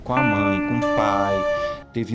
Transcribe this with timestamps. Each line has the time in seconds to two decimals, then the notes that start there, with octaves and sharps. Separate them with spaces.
0.17 D4
0.82 D5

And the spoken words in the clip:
com a mãe, com o pai, teve